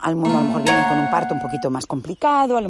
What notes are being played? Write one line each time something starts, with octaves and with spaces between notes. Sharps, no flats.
A3 A#3 F4
C#5 F#5 A#5 C#7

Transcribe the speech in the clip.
Al mundo a lo mejor vienen con un parto un poquito más complicado, a lo